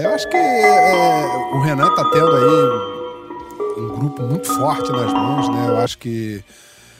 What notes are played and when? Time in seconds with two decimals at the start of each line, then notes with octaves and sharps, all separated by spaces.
0.05 G#4 D#5
0.34 G#4 F#5
0.63 G#4 F#5
0.93 F4 C#6
1.23 F4
1.53 F4
1.82 F4 D#6
2.05 D#6
2.12 B4
2.27 C#6
2.41 B4
2.49 C#6
2.71 F4 C#6
3.01 F4
3.30 F4
3.60 G#4
3.90 C#4
4.19 B4
4.49 C#4 D#6
4.71 C#6
4.79 B4
4.94 C#6
5.07 C#4 C#6
5.15 B5
5.38 C#4 C#6
5.67 B4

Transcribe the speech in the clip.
Eu acho que é, o Renan está tendo aí um grupo muito forte nas mãos, né? Eu acho que